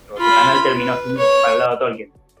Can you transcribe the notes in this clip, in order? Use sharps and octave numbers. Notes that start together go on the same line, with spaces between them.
F4 B5
B4
C#5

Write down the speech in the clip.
O tu Sí. canal terminó siendo para el lado de Tolkien.